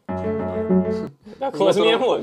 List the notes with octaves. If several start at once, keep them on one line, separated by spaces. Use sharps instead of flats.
F#2
A3
F#2
A3
F#2 F#3
A3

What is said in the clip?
Pum, nagyon. De akkor az milyen volt?